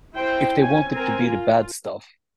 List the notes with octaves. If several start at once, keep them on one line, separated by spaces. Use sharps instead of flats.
E4 C5 G5
C#4 G#5
C4 A#4 G#5
F4